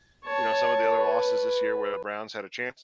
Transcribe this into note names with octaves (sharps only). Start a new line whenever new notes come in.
C#5 A5
B4